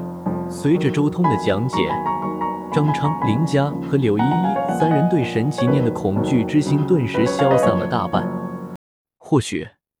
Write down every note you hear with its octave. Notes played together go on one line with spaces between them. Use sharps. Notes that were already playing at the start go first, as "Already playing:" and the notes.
Already playing: F1 F2 F3
F1 F2 F3
F2 D#3 F#3
F2 D#3 F#3 G#5 B5
D#2 D#3 F#3 A#5 C#6
G#5 B5
A#5 C#6
D#2 D#3 F#3 C#6
A#5 C#6
D#2 C#3 F3 G#5 B5
G#5 B5
A#5 C#6
D#2 C#3 F3 G#5 B5
D#2 C#3 F3
D#2 C#3 F3 F#5 A#5
F#5 A#5
F5 G#5
C#5 F5
A#1 A#2 F3 F#5
G#5
D#5 F#5
A#1 A#2 F3
C#5
F1 D#2 D#3 F#3 B4
F1 D#2 D#3 F#3
C#2 C#3 F#3
C#2 C#3 F#3 B4
C#5
C#5 F5
B4 D#5
F#1 F#2 F3 C#5
F#1 F#2 F3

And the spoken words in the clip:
随着周通的讲解，张昌、林家和柳依依三人对神奇念的恐惧之心顿时消散了大半。或许，